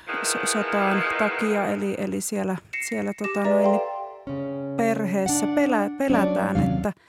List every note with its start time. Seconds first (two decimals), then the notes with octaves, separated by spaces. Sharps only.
0.07 D#3 F3 G#3 B3 E4
2.73 A#6 C7 C#7 E7
3.24 G4 D6 A#6 E7
3.45 B4 D5 E5 A#5
3.62 A4 F5 G5 C6
4.27 C#3 C#4
5.26 D4 F#5
6.10 F#3 C#4 D4 D5
6.55 D#2 C3 F#3 F5